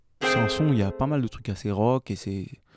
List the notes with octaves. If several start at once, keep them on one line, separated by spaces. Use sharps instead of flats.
A3 C4 G#4 C5 G5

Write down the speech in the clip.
c'est un son, il y a pas mal de trucs assez rock et c'est